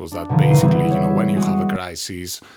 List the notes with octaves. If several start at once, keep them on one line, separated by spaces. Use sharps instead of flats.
D4
B2 D3 D#3 F3
G#1 C#3 E4 C7 D#7
E3 G3 B3 C4 E4 G#4
C#5 E5
G#3 F#4 G#4